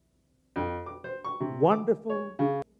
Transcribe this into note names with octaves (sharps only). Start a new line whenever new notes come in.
F2
D6
C5
C#6
C3
D6
C#5
C#3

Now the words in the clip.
Wonderful